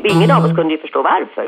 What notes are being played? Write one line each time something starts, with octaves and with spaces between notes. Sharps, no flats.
E3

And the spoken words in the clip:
Ingen av oss kunde ju förstå varför.